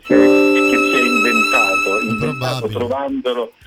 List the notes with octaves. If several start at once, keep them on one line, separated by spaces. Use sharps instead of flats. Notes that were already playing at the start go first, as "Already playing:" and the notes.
D4 G4 C5 E6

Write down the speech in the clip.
si è, che si è inventato, inventato trovandolo,